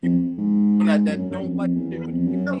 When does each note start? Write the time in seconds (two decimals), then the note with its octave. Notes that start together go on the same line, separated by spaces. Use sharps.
0.03 F2
0.38 G#2
1.07 F#2
1.19 F#2
1.30 F#2
1.42 F2
1.59 F2
1.75 E2
2.11 F2
2.27 F#2